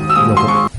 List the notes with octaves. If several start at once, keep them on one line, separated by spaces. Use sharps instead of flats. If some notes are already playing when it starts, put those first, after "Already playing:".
Already playing: D#3 G#3 D#6
E6
G#3 D#6
C6
G#3 C#6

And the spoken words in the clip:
loco,